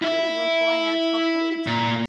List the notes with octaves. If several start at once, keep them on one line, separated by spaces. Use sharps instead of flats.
E4 E5
A#2